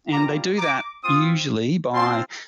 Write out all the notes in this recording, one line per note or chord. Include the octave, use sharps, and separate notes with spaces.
G3 A#3 F4 A#5 D6
A#5 D6
C4 F4 C6 D#6
C4 F4 A5 C6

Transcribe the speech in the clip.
And they do that usually by